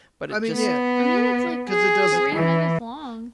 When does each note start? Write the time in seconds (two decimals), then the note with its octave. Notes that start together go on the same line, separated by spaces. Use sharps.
0.54 B3
1.69 G#4
2.35 E3